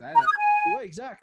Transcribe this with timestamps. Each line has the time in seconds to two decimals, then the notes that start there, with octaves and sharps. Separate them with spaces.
0.15 A#5
0.20 F#6
0.26 D#6
0.32 G#6
0.38 G#5